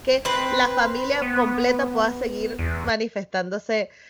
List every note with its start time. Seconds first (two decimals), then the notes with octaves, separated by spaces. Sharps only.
0.25 C4 B4
1.22 B3
2.59 E2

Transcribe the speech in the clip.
que la familia completa pueda seguir manifestándose